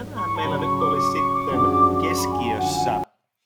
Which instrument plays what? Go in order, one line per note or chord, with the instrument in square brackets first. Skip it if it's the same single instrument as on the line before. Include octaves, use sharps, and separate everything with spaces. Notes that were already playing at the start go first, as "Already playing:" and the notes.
Already playing: [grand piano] G#2 F#3 A3 D4 F#4
[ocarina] C#6
A5
[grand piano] C#3 F#3 C#4 [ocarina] B5
[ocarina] C#6
D6
C#6
C#6
D6
[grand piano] F#2 F3 G#3 D4 F#4
[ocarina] D6
C#6
B5
G#5
G#5
[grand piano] D3 F#3 C#4 F4 [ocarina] F#5
[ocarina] G#5